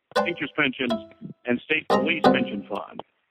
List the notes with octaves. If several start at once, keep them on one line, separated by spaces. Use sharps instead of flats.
B4 C5 D5 G5 A5 C6
E4
C2 G#3 C4 D#5 A#5
C2 B2 D3 C4 B4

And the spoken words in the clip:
teachers pensions, and state police pension fund.